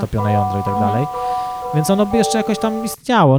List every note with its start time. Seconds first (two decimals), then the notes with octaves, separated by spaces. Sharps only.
0.18 B4 F#5 B5 D6
0.66 B4 F#5 B5 D6
1.14 B4 F#5 B5 D6
1.62 B4 F#5 B5 D6
2.10 A4 D5 G5 D6
2.58 A4 D5 G5 D6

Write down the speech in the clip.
stopione jądro i tak Mhm. dalej. Więc ono by jeszcze jakoś tam istniało.